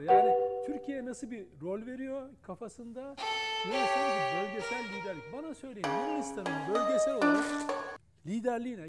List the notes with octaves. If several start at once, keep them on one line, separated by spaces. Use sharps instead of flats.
G4 B4 F#5
A4
G4 C#5
A#4
C#3
C#4
D#5
D4
C#5